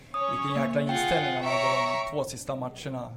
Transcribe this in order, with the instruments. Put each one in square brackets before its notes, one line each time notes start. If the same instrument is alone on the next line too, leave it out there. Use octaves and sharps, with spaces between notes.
[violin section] C#4 C#5 [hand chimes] D#6
[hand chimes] A#3
[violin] F4 [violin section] G#4 F#5 [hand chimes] G5
[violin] C#5 E5 [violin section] A#5 C#6 D7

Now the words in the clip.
vilken jäkla inställning han hade de två sista matcherna.